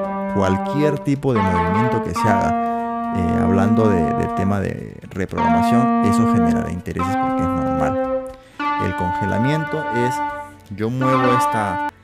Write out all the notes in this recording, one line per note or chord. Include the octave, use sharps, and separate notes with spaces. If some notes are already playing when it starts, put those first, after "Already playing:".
Already playing: G3
A3
A3
A3
A#3
A#3
C4
D4
D4
C4
D4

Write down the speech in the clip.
cualquier tipo de movimiento que se haga, eh, hablando de, de, tema de reprogramación, eso generará intereses porque es normal. El congelamiento es, yo muevo esta,